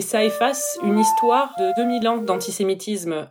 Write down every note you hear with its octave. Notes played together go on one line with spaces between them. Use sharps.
D5
F4
A5
F5
A#4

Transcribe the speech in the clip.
ça efface une histoire de 2000 ans d'antisémitisme